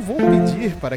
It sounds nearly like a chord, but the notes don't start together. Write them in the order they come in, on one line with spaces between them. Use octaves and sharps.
A3 F4 F3